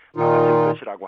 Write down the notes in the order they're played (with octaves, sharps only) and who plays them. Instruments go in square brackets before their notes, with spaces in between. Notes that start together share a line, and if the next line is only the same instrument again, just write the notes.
[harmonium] A#2 D#3 D#4 F4